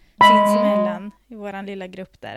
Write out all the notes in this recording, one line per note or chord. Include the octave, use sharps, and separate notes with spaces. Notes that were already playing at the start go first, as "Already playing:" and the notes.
G#3 B5